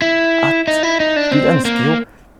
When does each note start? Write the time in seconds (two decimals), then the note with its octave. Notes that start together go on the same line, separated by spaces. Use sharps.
0.02 E4
0.68 D#4
0.83 E4
1.00 D#4
1.16 D4
1.31 C4
1.65 A#3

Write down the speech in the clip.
at Gud ønsker jo